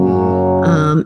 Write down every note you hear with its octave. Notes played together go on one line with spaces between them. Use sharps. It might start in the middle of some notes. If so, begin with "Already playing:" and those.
Already playing: F#2 C#3 F#3 A#3 C#4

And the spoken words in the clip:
Mm-hmm. Um,